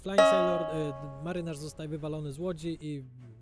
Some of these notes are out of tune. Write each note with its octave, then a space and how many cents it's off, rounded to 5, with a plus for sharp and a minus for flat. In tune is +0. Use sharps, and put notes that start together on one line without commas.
C#4 -5 D#5 +35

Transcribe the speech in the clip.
Flying Sailor, y, marynarz zostaje wywalony z łodzi i